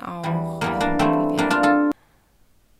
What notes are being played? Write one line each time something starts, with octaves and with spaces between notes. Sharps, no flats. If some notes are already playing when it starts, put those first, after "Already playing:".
E2 E3 G3
E2 E3 G3 A#3
A#3 D4
E2 E3 G3 A3 C4
E2 E3 G3 A#3 D4
D4 F4
F4 A4